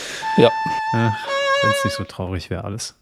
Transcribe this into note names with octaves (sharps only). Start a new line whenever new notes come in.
A5
C#5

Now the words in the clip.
Ja. Wenn es nicht so traurig wäre alles.